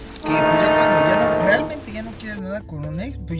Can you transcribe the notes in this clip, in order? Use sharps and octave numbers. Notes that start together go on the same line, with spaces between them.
A#1 D#3 A3 D#4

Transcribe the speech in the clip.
que pues ya cuando ya no, realmente ya no quieres nada con un ex, pues